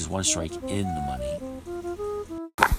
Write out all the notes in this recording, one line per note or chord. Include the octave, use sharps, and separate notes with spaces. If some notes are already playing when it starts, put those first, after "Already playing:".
D#4
F4
C4
F#5
D5
C4
F4
F4
G#4
E4